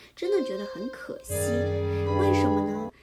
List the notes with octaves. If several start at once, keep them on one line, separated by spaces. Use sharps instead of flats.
C5
F#2 D#3 G3 G#4 D5
G2 B5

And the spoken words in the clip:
真的觉得很可惜。为什么呢？